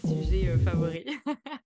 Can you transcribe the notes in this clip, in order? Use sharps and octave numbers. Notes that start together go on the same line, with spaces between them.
D#3
G#1
B2
F2
D#3